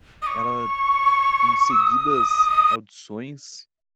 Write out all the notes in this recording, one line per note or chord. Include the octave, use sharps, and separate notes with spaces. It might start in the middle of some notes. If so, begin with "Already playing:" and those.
D#6
C#6
E6
D#6